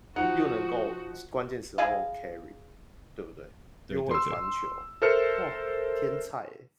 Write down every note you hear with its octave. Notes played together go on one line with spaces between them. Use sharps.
F3 D#4 F#4 F#5
E4 G#4 D#5 F5
C6 E6
A4 A#4 C5 E5 F6 C#7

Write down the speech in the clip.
又能够关键时候 carry，对不对？对对对，又会传球，哇，天才！